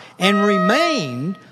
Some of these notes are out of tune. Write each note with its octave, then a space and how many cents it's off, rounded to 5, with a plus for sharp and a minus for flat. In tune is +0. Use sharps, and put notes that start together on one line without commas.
D#5 +25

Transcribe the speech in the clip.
and remain